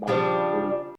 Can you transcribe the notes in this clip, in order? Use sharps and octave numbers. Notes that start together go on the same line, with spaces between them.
C#3 F3 G3 D4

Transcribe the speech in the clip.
my TV.